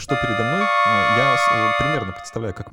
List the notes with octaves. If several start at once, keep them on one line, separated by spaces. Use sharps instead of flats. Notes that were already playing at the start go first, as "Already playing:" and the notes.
D5 F5 D#6
C#6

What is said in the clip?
что передо мной. Э, я э, примерно представляю, как